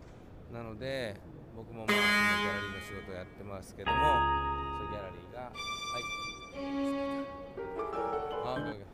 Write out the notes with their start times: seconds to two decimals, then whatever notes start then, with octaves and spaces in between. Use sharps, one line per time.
1.88 G#3
3.86 C#2 G#4 A#5
5.56 D6
6.54 C#4
7.57 G4 A#4
7.76 E4 G#4 A4 D6
7.93 A#4 C#5 D5 G5 G#5 E6
8.12 A4 F#5
8.31 B4 D5 G#5 C6 F#7
8.56 D3 G#3 G6